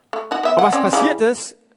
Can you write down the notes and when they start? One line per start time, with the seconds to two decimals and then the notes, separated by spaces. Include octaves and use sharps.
0.13 A3
0.31 D#4 F#4
0.43 B3 E5
0.59 F#5
0.72 C4 C#4 D5
0.93 C#3 E3 G3